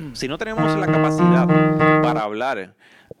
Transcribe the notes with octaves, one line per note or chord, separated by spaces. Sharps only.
D#3
D#3
F3
D#3
D#3